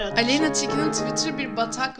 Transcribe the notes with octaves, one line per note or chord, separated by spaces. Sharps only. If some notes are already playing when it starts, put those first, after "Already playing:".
Already playing: D#5
C#3 G#3
C#3 G#3 C#5
D#3 A3 A4
G#4
G#4
D#3 A3 D#5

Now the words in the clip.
atmışım. Aleyna Tilki'nin Twitter bir batak